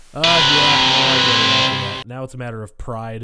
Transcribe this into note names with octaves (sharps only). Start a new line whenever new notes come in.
C3 B4